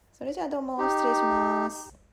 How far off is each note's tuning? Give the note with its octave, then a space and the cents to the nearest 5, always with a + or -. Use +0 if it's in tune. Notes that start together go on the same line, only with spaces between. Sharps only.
D#4 -10 G4 +0